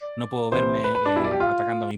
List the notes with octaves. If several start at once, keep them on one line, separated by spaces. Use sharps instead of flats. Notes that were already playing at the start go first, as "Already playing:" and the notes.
Already playing: D5
C2 C3 E3 C5
B4
B4
D4
B1 B2 G3 E4
D5
G4
F4